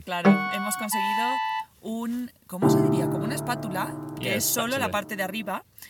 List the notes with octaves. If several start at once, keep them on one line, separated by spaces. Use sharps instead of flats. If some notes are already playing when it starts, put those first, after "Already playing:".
D#3 G3 F#5 C#6
A5 B5
B1 A2 D3 E4 G4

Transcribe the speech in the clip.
claro. Hemos conseguido un, ¿cómo se diría? Como una espátula, que Yeah, es solo la spatula. parte de arriba